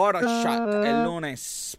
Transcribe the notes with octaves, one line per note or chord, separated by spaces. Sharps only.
B3
A#3
G#3
A#3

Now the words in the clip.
Shot el lunes.